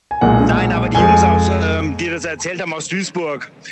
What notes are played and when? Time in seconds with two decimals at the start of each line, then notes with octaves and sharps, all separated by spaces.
0.11 G#5
0.21 B1 A#2 G#3 F#5
0.95 F2 F3 G#3 G#5